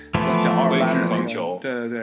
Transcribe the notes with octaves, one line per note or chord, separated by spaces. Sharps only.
E3 F3 A3 B3 E4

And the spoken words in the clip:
做小二班的那个对对对。